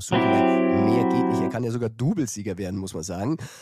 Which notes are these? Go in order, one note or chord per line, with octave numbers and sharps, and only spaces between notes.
F#3 C4 E4 G4